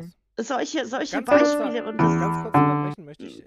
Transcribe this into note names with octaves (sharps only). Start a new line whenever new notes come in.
D4
E2
D3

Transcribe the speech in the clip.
krass. Solche solche Ganz Beispiele und das Ganz kurz unterbrechen möchte ich.